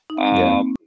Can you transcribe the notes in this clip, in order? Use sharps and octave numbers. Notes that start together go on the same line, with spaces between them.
D#4
C4
D#4
A#3
C4